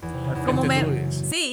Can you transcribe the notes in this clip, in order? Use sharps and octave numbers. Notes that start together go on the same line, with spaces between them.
E2
C3
C#3
E2
F#2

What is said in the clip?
Al frente me, sí.